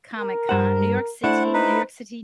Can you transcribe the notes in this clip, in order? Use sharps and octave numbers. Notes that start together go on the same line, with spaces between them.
A#4
G2 C5 F#5
A3 D4 E4 C5 F#5
D#4 B4